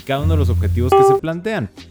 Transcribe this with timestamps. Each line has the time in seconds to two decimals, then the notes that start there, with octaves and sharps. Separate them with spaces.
0.24 F2
0.92 G4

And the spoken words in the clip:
cada uno de los objetivos que se plantean.